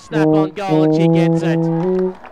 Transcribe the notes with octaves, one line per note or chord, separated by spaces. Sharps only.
D#3
D#3
E3
E3
F#3